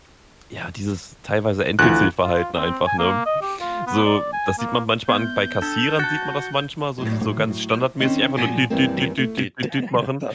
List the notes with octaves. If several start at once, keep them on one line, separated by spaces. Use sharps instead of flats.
D2 E3 F3 F#6
F4
C4
G#5
A#3
D#5
G4
F4
B3
D5
G#5
A#3
B3 G6
D4 A4
F#4 A5 F#6 A6 C#7
A2 F#3
D#3 C4 C#4 C#5
A#2 F3 F#4 G#5
F#2 D#3 E3 G3 A#3 C4
A3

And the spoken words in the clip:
ja, dieses teilweise NPC-Verhalten einfach, ne? So, das sieht man manchmal an, bei Kassierern sieht man das manchmal, so, die so ganz standardmäßig einfach nur düt, düt, düt, düt, düt, düt, düt machen.